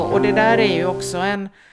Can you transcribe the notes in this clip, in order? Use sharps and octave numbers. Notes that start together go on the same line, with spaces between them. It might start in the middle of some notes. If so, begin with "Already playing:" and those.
Already playing: F4
C3
G3
C3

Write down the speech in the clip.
Och det där är ju också en,